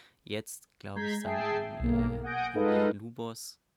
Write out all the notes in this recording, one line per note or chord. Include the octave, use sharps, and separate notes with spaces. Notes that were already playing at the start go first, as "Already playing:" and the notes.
G#3 A#5 G6 G#6 B6 C7
G#4 E5 G5 A5 C7
B1 A#3
F#5 G#5 D#6 G6 A#6 D7
G#3 D#4 F4 A4 B4 D#5